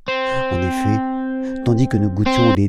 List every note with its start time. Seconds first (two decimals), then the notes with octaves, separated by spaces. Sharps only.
0.08 C4
2.26 C4